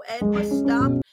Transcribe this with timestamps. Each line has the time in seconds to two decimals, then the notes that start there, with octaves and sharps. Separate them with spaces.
0.21 G#3
0.35 G#3
0.51 C#4
0.65 C#4
0.80 B2